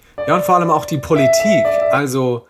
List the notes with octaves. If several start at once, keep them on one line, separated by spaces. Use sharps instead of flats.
D5
E5
E5
D5
E5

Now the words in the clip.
Ja, und vor allem auch die Politik. Also